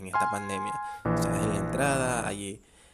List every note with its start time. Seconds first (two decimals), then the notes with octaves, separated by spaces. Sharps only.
0.14 G#5 C6 F6
1.05 A#1 E3